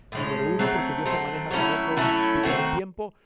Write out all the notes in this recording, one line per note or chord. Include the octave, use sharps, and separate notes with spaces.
A2 G#3 C#4
F#3 A3 C4
F#3 A3 C4
F#3 A3 C#4 E4
F#3 A3 C#4 E4
D#3 A3 C4 F#4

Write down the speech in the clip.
Número uno, porque Dios se maneja con otro tipo de tiempo.